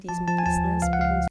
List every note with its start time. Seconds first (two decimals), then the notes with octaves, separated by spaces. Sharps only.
0.09 F3 A5
0.28 F3 A5
0.39 G#5
0.46 D#2 A5
0.64 F3
0.82 C#2 F5
0.93 F#5
1.01 C#2 F5